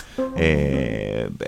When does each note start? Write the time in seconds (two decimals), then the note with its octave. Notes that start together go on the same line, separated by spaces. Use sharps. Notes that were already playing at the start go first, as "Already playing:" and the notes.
0.18 C4 C5
0.37 F#3
0.55 F#3
0.74 C4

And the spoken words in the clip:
ε,